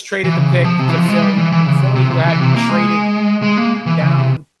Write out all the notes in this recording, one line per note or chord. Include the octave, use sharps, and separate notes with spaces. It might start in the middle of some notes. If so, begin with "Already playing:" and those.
E3
C#3
C3
F3
C3
E3
F3
G#3
G3
E3
E3
C#3
C3
C3
C3
C#3
E3
C3
A#3
G#3
G#3
A#3
E3
C#3
C3